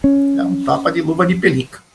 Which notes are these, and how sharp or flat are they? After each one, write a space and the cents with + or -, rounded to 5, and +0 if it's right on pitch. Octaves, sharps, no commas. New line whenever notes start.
C#4 +5